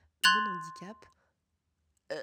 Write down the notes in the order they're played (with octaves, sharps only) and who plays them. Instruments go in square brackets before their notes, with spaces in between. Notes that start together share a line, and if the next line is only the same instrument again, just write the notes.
[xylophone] C6 F#6 G#6 A6 F7 F#7